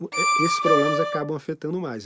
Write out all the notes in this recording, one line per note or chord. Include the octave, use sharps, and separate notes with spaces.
D6 D7
D5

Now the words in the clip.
é, esses problemas acabam afetando mais.